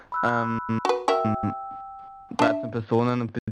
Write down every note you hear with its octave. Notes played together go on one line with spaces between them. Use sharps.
B5 E6 F#6
F#4 B4
F#4 A#4 E5 G5 E6
D4 E5